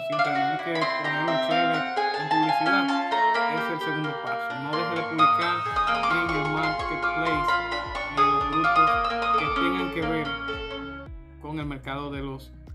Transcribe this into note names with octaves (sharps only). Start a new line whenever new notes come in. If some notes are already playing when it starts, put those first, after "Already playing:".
Already playing: E5
D4
F5
F#5
F#4
E4
B5
C4 C6
G4 A#5
C4 E5
C4 F5
C4 F#5
G#4 G#5
A5
G#4
A5
F4
G#5
C#4 G#5
F4 A5
A3 A#5
A#3 B5
G4
G4
A#3
A#3
D4
A#3 C6
A#3 C#6
A#3 D#6
D#4 E6
G#4
D#6
A#3 E6
D#6
D6
F4 C#6
C#6
G#4
C#6
F4
C6
G#4 C#6
F4 D6
F4 C6
F4 B5
D4 B5
D4 C#6
G#4 D#6
D4
D#6
F4 D6
D#6
A#3 D#6
E6
A#3
D#6
A4 D6
C#4
A4
A#3
C#4
A4
C#4